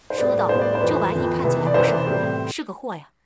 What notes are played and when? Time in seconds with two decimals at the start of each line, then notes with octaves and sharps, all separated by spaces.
0.10 C5
0.18 A2 G3 B3 D5
0.49 A2 G3 B3 C5
0.62 D5
0.75 C5
0.80 F2 E3 B3
1.12 F2 E3 B3
1.43 C3 E3 B3
1.67 D5
1.74 C3 E3 B3 C5
2.06 A2 G3 C4